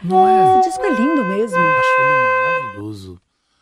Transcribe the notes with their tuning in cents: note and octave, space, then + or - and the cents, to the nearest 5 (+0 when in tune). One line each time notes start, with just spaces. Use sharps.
F#4 +25
C5 -30
C5 -20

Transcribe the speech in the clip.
Não é? Esse disco é lindo mesmo. Eu acho ele maravilhoso.